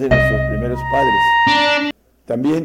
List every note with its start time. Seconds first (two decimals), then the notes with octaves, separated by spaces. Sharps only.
0.11 C2 D#5
0.76 A#5
1.47 D4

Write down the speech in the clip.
de nuestros primeros padres. También